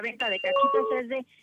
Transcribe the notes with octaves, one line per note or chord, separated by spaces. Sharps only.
F7
C#5
C#6
A4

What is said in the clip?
venta de cachitos es de